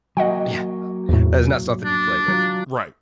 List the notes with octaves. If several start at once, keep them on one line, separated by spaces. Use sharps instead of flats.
F#3 A#3 D#5 F#5 G5
E2 A2
D4
F#3 F4